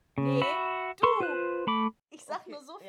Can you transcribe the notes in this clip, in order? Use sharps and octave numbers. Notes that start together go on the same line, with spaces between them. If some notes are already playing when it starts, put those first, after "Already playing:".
C#3
F#4 E5 B5
A4 C6 C#6
F4 B4 C5 F#6
A3 B5 D6